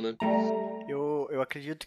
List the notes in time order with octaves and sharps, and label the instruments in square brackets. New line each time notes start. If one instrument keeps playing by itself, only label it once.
[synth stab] G3 A3 A#5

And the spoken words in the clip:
né? Eu, eu acredito